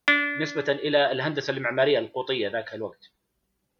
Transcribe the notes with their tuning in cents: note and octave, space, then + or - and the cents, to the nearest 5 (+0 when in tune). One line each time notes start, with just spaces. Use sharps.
D4 -30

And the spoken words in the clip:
نسبة إلى الهندسة المعمارية القوطية ذاك الوقت.